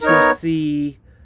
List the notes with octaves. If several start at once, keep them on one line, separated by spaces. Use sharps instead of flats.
B3 D#4 A#4 C#5